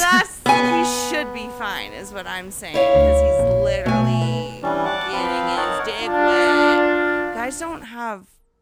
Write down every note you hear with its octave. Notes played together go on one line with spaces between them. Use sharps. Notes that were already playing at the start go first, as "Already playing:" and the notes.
B3 G#5
E4 C#5 F5
D2
A#1
B2 A3 G#5
B4
E3 G3 C#4 D4
F#5 A5 D6
F3 C4 B4 F5
D#4 A#4 C#5 F#5 A5
D4 F4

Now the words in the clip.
that's he should be fine is what i'm saying because he's literally getting his dick wet. Guys don't have